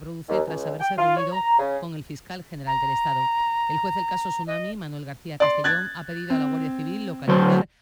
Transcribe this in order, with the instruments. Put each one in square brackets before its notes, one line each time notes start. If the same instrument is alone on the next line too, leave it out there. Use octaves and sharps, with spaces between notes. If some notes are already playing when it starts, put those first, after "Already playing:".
[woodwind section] D#2
C#2
G5
F4
C#5
A#5
C#3
[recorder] A#5
D#5
[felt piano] D5 C6
F#6 G#6 A6
C4
[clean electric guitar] D2 F#3 C5